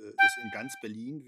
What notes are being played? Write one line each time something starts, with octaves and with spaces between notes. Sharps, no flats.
G5